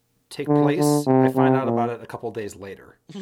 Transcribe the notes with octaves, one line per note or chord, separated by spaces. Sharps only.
D3
D3
C3
C3
A#2